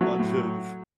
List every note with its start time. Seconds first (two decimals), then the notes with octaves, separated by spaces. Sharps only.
0.01 F#3 A3
0.19 A2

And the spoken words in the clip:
bunch of